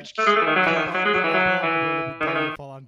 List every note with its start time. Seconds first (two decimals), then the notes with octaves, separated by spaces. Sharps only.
0.18 A3
0.26 G#3
0.36 A3
0.42 E3
0.46 D#3
0.56 F#3
0.66 E3
0.76 D#3
0.94 F#3
1.05 G#3
1.14 F#3
1.24 E3
1.34 F#3
1.63 E3
2.21 D#3
2.27 E3
2.35 D#3